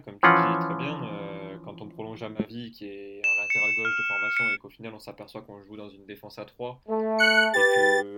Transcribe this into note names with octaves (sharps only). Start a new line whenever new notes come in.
E3 F3 C#4 F4 F#5
E7
C#7
F6
C#7
A3
F#6 C#7
G4 B4 A6